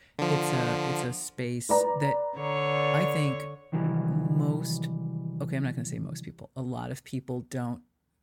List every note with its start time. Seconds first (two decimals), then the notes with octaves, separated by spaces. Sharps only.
0.19 D3 F3
1.69 B4 D5 A#5
2.36 D3 C#5
3.72 C3 D#3 E3 F#3 G3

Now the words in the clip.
It's a it's a space that i think most, okay, I'm not going to say most people, a lot of people don't